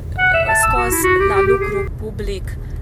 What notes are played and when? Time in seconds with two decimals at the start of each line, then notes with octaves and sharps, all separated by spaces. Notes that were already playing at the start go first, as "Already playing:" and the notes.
0.18 F#5
0.33 E5
0.48 A5
0.63 E6
0.77 F#4
0.92 E4
1.03 F#4
1.20 G4
1.35 G4
1.47 G4
1.60 G#4
1.73 G4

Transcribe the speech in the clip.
scos la lucru public